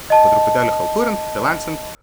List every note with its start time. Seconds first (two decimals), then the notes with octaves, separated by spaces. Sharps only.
0.10 D#5 A5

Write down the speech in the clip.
po truputėlį halturint, freelancint.